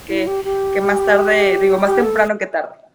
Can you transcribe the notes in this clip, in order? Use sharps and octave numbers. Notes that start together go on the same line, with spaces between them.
E4
G4
G4
G4
A4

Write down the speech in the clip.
que, que más tarde, digo, más temprano que tarde.